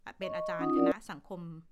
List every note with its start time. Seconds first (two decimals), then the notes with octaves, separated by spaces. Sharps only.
0.22 D#5 C#6
0.59 C#4 D#4 F4 F#5 D#6
0.75 C4 E4 A#4 D5